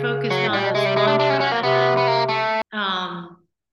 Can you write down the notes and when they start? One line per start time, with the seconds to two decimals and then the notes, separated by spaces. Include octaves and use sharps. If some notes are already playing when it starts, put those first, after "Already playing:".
Already playing: C#3
0.31 F#3
0.49 A2
0.53 A#2 G3
0.66 B2
0.75 C3 G#3
0.86 G3
0.97 G#3
1.07 D4
1.19 D4
1.30 C#4
1.41 C#4
1.52 A#3
1.63 C3 B3
1.97 B3
2.08 A#3
2.29 A3